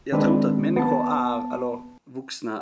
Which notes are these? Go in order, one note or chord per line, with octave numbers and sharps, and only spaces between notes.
D#3 G#3 C4 D4 B4
B3 A5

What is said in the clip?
jag tror inte att människor är, eller vuxna